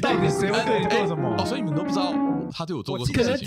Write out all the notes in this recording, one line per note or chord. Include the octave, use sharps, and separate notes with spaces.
F#2 C#3 E3 G3 F4
G4
G4
A4
A4
G#4
G4
G#2 F3 G#3 F4
F4
D#4
D#4
D4
C#4
D4
C#4
D#2 D3 F3 B3